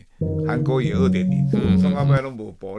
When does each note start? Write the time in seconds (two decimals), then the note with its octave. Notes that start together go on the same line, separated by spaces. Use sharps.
0.21 F#2 D#3
0.57 C#3
0.84 D#3
0.93 F#2 F#3
1.28 C#3
1.53 G#3
1.64 F#2 F#3
2.00 C#3